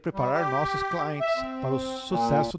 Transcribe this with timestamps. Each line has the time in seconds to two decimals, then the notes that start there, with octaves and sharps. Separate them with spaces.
0.13 G3
0.34 G4
1.21 E5
1.36 C4
2.09 A#2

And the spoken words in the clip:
preparar nossos clientes para o sucesso